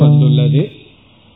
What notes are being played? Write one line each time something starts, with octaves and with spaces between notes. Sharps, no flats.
D3